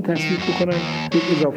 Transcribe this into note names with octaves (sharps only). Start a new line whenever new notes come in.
D#3
F2 F#4
D#2
F3 C#5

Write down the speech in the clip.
تصویب بکنن یک اضافه